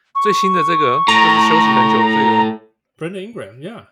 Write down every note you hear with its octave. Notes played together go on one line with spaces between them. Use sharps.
C#6
A2 A#5